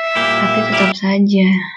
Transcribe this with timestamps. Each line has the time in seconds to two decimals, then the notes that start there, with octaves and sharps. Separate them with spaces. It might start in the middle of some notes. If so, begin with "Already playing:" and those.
Already playing: E5
0.15 A#2 G3 A#3 E4 G4
0.72 A#2 G3 A#3 E4 G4